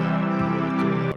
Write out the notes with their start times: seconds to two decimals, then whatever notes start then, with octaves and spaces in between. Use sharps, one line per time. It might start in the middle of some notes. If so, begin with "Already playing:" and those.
Already playing: C3 E3 G3 E6
0.29 D6
0.75 C3 E3 G3 D6